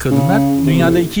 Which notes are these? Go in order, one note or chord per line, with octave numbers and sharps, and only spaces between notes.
C#3
C3
A2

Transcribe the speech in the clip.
kadınlar dünyada iki